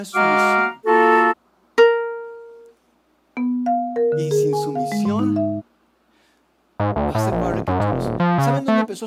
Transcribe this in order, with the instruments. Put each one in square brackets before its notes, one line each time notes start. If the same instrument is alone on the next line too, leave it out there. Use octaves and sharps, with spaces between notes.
[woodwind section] G#3 F#4 F5 A#5 D6 F6
A#3 F4 F#4 A4
[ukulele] A#4
[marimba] B3
F5
A#4
D3
G#4
G#5
F5
G#3
G#2
D#4
E5
[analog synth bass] G#2
D2
A2
A#1
D1
F#2
G#2
F1
D#1
F3
C#3
A3